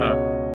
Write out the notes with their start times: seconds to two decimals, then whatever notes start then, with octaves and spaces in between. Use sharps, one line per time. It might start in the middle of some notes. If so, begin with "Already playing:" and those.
Already playing: C#2 B2 G#3 D#5
0.10 C#5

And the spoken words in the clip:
Huh.